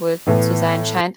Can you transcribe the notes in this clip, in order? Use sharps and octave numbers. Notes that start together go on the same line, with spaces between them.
A2 E3 B3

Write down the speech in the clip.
wohl zu sein scheint,